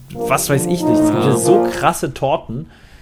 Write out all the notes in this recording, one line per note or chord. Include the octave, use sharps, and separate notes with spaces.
G2 F3 A#3
G2 D3 F3
A2 F3 D#4
A#2 F3
A#2 F3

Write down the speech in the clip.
was weiß ich nicht. Es gibt Ja. ja so krasse Torten.